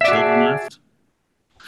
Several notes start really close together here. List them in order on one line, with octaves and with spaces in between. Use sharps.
E5 D5 F#4 G#4 A5